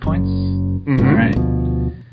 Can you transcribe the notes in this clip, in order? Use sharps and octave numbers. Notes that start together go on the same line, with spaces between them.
F#1 F#2
G1 G2 A#2 C#3
D2 B2 F3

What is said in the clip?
points. Mhm. All right.